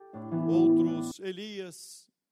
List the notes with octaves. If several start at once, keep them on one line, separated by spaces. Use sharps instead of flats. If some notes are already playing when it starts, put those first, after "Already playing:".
Already playing: G4 A4
A2 D4
E3 B3
A2
E3 B3
A2 D4